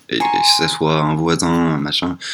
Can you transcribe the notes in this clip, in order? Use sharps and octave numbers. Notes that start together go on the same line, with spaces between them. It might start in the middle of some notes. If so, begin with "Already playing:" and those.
G#5 A#5 C6 C#6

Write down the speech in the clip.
et, que ce soit un voisin, un machin,